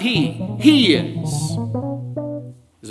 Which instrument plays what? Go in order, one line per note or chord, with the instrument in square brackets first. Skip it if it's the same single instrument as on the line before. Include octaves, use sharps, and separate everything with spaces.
[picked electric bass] A#2 D#3
E3
F#3
A#2 G#3
G#3
G3
A#2 F#3
F3
E3
A#2 E3
D#3
D3
D#3
A2 E3
A#3
B3
B2 C#4
B2 D4